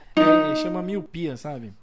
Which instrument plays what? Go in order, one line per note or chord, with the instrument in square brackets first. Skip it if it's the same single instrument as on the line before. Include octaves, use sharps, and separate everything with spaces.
[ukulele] D#4